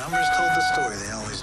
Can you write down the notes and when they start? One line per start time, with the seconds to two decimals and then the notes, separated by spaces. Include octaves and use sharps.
0.13 F#5